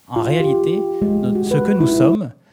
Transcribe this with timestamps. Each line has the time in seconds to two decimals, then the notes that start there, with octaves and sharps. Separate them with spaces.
0.16 F4
0.40 G4
1.02 G#3
1.35 F#4
1.51 B4
1.81 E4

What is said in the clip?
En réalité, ce que nous sommes